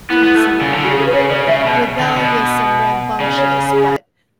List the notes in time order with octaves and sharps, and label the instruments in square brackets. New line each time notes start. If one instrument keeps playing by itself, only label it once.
[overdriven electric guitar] B3 [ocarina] E4
[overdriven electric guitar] B3
A3
C#3
D3
[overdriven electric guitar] C#3 [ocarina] F#4
[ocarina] G#4
A4
B4
[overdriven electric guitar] C#3 [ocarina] C#5
[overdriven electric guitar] C#3 [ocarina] D5
[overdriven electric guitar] C#3 [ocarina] E5
[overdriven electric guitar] B2
D3
B2
[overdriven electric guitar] C#3 [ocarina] D5
[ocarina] C#5
G#4